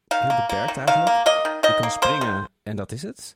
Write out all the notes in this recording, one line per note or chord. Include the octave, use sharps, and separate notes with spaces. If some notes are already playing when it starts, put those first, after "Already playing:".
D#3 F5
A#3
A#3
D#3
D#3 F5
A#3
A#3 D#5
D#3
D#3 D#5
A#3
A#3 C5
D#3